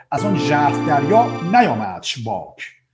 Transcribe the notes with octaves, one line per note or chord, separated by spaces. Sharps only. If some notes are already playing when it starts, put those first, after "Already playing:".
A#2 C4 D4 A4 D6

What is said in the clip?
از آن ژرف دریا نیامدش باک.